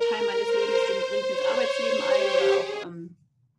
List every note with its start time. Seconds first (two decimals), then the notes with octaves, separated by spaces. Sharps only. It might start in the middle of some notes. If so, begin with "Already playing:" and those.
Already playing: A#4
0.44 C5
0.86 C5
1.27 C#5
1.68 C5
2.09 G4
2.51 G#4